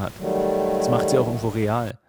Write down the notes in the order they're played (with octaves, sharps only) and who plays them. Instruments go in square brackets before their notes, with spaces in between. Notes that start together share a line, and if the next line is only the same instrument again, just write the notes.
[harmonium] D#3 F#3 G3 A3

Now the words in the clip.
hat. Das macht sie auch irgendwo real.